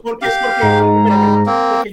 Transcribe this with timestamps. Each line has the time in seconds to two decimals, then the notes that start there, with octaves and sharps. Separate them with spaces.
0.22 G4 F5
0.63 G#2 A#5
1.09 G3
1.46 A#3 C4